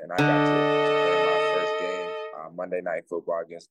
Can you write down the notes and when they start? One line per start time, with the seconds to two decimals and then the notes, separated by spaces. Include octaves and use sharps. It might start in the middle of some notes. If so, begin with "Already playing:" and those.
0.18 D3 A4 D#5